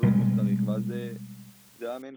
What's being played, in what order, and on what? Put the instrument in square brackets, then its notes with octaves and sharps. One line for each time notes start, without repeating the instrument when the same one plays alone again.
[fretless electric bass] B2 G3 G#3